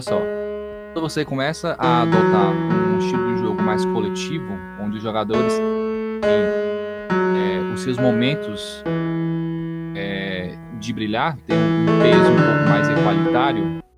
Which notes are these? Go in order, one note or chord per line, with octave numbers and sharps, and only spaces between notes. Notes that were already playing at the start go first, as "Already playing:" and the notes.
G#3
E3
F#3
E3
F#3
F#3
F#3
A3
G#3
F#3
G#3
E3
E3
A3
G#3
F#3
E3
D3
D3
E3
E3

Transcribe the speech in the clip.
só. Quando você começa a adotar um estilo de jogo mais coletivo, onde os jogadores têm é, os seus momentos é, de brilhar, tem um, um peso um pouco mais equalitário,